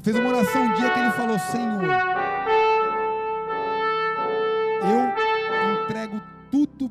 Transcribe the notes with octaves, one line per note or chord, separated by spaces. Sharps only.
G2 F#3 A3 B4
A4
F#2 D3 G3 B3 F#4
F#4
D2 C#3 G3
F#4
F#2 C#3 G3 B3 G4
A4
D2 D3 F#3 A3 A4
F#2 C#3 E3 G3 A4
D2 C#3 F#3 B3 A4
C#2 C#3 G3 G4
A4
C#2 B2 G3 B3 A4